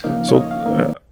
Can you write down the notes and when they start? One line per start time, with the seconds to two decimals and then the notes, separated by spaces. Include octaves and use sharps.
0.04 C#2 C#3 F3 A#3 D#4 F5
0.29 C#5
0.35 D#5
0.51 F5
0.66 G#2 D#3 A#3 C#4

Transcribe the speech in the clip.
så uh,